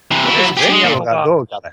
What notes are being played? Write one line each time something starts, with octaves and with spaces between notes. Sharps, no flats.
C3 E3
F#3 E4
G4 G#4
G#3
A#2